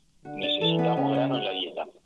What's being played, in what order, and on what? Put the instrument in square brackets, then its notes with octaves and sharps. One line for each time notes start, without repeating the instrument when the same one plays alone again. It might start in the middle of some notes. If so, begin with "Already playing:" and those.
[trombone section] D3 [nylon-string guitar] F#4
[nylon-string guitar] D5
[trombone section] E3 [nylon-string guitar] A4
[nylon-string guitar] B3
[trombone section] C#3 [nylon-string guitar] C#4
[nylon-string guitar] C#5
F#4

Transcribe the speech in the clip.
necesitamos grano en la dieta,